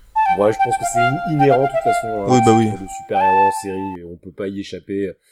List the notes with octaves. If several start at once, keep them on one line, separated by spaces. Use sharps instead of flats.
A5
G5
G5
G5
F5
F5
G5
F5
F5
E5
F5
G5
G5
A5